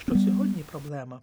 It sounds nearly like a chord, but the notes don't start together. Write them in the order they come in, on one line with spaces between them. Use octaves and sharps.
C4 B3 G3